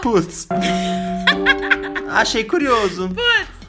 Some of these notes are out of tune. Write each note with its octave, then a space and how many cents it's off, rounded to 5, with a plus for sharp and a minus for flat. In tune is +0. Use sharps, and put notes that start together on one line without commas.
F#3 +0 F5 -25
D4 +0 G4 +0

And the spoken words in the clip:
Putz. Achei curioso.